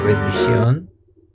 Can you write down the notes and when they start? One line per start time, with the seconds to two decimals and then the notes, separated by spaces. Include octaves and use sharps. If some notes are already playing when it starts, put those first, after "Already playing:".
Already playing: E2 D3 G3
0.34 F#3 A#3 E4 A#4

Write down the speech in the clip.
bendición,